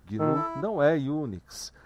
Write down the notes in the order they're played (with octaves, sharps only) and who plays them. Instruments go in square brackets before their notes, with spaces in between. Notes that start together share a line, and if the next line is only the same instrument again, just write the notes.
[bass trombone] D#3 [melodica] A4
[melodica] E4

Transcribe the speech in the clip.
GNU não é Unix.